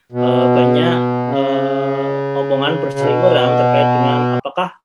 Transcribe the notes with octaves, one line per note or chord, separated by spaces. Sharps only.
B2
C#3
B2